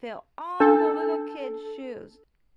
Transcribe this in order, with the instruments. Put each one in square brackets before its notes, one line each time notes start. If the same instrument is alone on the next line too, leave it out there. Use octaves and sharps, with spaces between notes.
[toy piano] D4 [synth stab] A4